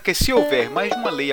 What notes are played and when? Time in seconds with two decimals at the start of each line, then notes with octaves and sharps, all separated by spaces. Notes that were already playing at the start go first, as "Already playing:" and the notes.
0.36 D4
0.60 G#4
0.76 A#4
0.91 F#5
1.05 B4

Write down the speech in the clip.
que se houver mais de uma lei